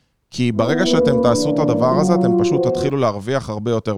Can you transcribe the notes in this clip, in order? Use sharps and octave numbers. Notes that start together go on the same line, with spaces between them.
B3 E4
D2 A#3 C#4 B4
C#3 E3 A#3 D4
F#3 F4
E3 F3 B3 F4 F#4 C5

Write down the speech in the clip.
כי ברגע שאתם תעשו את הדבר הזה, אתם פשוט תתחילו להרוויח הרבה יותר.